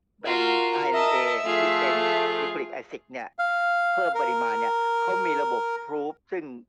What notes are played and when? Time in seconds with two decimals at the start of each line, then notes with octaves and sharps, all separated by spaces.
0.25 F4 F#4 A#4
0.93 D#5 E5 A5
1.45 F3 A3 F4 G#4
3.39 F5
4.15 A#4